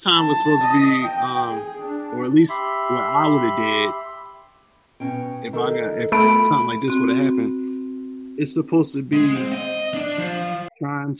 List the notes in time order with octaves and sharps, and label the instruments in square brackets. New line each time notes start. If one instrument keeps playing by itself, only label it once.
[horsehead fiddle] A5
D#5
G5
G#4
D4
[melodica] G4 E5 B5 C6
[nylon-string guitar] B2 C#4 G5
D#3 A4 A#4
[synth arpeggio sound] A3 D7 [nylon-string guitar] B3 F4 F#4 [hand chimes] B5
[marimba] C4 F#4
[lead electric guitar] G#3
C4
D#5
D4
F3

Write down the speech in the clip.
time was supposed to be, um, or at least what I would have did if I got if something like this would have happened. It's supposed to be trying